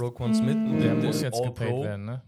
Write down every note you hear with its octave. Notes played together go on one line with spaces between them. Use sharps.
A3
G2 D#3 F3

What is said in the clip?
Roquan Smith. Und der, der muss jetzt gepaid werden, ne?